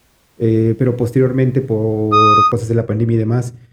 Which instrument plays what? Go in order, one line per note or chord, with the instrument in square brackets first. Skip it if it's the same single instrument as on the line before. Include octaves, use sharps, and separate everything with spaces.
[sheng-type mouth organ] D#6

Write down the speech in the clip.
Eh, pero posteriormente por cosas de la pandemia y demás,